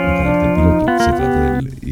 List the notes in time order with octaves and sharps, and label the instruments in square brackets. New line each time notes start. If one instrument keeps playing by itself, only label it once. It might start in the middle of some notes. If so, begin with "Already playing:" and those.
Already playing: [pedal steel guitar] F3 F4 [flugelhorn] C#4
[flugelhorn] D4
D#4
[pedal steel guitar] B3 [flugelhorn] F4
[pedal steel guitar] A#3
B3
[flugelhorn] G4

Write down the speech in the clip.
un carácter piloto. Se trata del